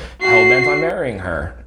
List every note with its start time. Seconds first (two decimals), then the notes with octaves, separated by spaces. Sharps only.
0.21 F#4 C7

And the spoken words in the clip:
hell bent on marrying her.